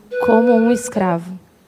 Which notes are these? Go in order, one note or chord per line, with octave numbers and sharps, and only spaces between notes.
B4
C#5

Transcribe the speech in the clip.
como um escravo.